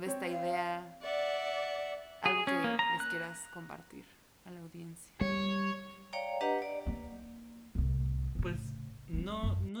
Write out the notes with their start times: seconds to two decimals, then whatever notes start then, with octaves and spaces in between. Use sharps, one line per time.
0.06 C4 C#5
0.29 F5
1.01 D5 E5 F#5
2.26 G#4
2.47 C#4
2.64 A#3
2.79 A#5
3.00 F#6
5.21 G3 C#5
6.13 C#5 D5 F5 G5 A#5
6.41 D4 G4 B4 D#5 F#5 A#5
6.62 D5
6.87 A#3 D#4
7.75 C2 A2
8.35 A2 C#3
9.13 G3 C4
9.43 A1 F#2